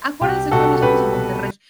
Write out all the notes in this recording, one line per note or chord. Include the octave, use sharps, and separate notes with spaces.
C2 G4
C2 F#4 A4
A4
C2 G4 B4
B2